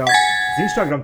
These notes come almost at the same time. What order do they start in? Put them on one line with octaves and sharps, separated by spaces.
F#5 G#6 A6 G#5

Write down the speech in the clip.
a, az Instagram